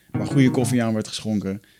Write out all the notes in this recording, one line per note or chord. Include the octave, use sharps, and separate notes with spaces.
B2 D#3
C#3 E3
B2 D#3
A2 C#3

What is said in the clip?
waar goede koffie aan werd geschonken...